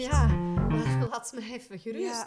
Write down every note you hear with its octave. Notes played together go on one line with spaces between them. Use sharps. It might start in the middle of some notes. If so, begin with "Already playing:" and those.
D2
F3
F#1
D#3
C3